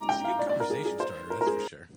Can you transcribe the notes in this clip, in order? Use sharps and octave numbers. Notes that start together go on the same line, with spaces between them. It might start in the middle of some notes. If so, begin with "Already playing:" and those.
Already playing: A#5 D6
G5
F5
D5
D5
A#4
G#4
G#4
C5
A#4
A#4
G#4